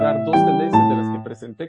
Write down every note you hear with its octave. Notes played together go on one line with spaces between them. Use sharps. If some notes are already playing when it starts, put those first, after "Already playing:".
Already playing: A2 E5
E3 G3 G5
A2 A5